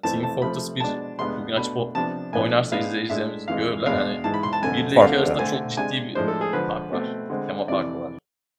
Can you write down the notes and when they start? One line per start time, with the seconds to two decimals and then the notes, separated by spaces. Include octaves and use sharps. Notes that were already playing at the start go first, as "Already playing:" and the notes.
0.03 F2 E3 A3 C4 A5
0.23 A5
0.42 C3 F3 A3 B5
0.80 B2 G#3 D4 A5
1.19 F2 C3 G#3 B3 D4 C6
1.56 B2 A3 D4 B5
1.95 C3 F3 B3 D4 A5
2.33 A2 F3 B3 D4 G#5
2.72 G#2 G#3 B3 D4 F5
3.10 A2 G#3 D4 E5
3.48 F2 E3 G#3 F5
3.86 E2 B2 G#3 B3 D4 F5
4.24 G#2 E3 G#3 A5
4.34 B5
4.43 C6
4.53 A5
4.62 F2 D3 A3 G#5
5.00 F2 D3 A3 C4 F5
5.39 D3 A3 C4 G#5
5.77 C3 G#3 D4 G#5
6.15 A2 F3 G#3 D4 C5
6.28 A4
6.41 G#4
6.53 D3 F3 G#3 B4
6.92 B2 A3 C4
7.30 D3 G#3 C4
7.68 F2 C3 E3 D5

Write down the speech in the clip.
Team Fortress 1 bugün açıp o- oynarsa izleyicilerimiz görürler. Yani 1 ile 2 Fark arasında yani. çok ciddi bir fark var. Tema farkı var.